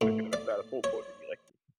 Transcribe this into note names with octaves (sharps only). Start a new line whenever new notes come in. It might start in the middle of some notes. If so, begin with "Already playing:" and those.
A2
D5
C#5